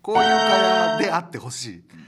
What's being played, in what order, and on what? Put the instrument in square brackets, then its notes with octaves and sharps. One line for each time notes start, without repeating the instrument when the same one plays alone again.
[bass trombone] A3 [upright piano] F#5 [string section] A#5 G6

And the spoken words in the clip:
こういう会話であってほしい。